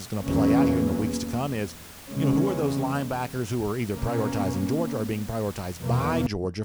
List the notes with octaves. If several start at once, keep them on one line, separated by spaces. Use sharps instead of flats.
E2 B2 F#3 A#3 C#4
E2 C#3 G#3 C#4
B2 A#3 C#4
E2 B2 A#3